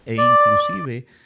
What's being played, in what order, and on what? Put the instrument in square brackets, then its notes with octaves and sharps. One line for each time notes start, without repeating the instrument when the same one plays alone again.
[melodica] D5